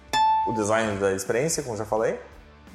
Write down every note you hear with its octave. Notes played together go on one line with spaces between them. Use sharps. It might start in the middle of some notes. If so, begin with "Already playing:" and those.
A5